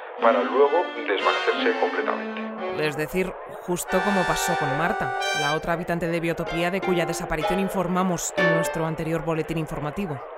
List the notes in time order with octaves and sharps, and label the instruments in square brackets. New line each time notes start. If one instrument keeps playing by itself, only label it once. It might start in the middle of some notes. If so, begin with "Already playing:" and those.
[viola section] B3 C4
D4
F#4 A#4 C5 D#5 F5
C4 C#4 A4
A3
F#3
[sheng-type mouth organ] G4 F#5 [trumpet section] A#4 G5 A5
[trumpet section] G5
[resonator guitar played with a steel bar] A#4 C5 F5
F4 G5
A4 B4 D#5 G#5
D#4 F#4 A4 C#5 D5
C5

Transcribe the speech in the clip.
para luego desvanecerse completamente. Es decir, justo como pasó con Marta, la otra habitante de Biotopía de cuya desaparición informamos en nuestro anterior boletín informativo.